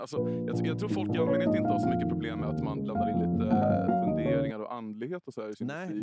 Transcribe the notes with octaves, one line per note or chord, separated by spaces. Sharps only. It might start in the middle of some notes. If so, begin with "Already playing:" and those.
A#1 B4
A#2
A#1
A#1
G#2
A#1
B4
A#1 C#5
G#2 D#5
A#1 F5
F2 F5
D#3
F2
D#2
C#3
G#3
F#1 F5
F2
F#1
G#1 F#5
D#5
F#2 F5
F#3 F5
D#2 D#5
C#3 C#5